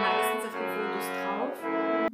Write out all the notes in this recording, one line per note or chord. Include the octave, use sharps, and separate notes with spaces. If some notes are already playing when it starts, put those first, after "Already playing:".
Already playing: B2 A3 F#4
F#2 C#3 F#3 C#4
F#2 E3 A3 E4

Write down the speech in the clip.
meistens auf den Fotos drauf, mhm.